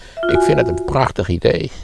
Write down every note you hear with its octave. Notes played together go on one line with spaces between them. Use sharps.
E5
F4
F#4
G#5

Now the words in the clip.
ik vind het een prachtig idee.